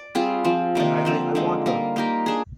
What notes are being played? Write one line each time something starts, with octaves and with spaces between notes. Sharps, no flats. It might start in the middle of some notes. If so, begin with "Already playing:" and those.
Already playing: D5
G3 C4 F4 G#4
F3 C4 F4
C3 D#3 A#3 D#4
D3 F3 C4 F4
D3 F3 G#3 D#4
G3 A#3 F4
A#3 D#4 G4 A#4
D4 G#4